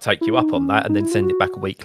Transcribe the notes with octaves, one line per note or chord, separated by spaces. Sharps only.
E4
D#4
C#4
D#4
E4
F4
F#4